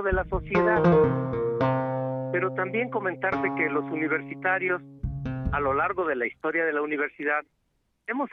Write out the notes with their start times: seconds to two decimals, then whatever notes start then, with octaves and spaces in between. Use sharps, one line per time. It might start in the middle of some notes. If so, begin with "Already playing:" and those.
0.12 D#3
0.33 D#3
0.54 F3
0.76 D#3
0.84 F3
0.92 D#3
1.03 C3
1.33 A#2
1.60 C3
3.32 C#3
5.03 C#3
5.25 C3
5.45 F2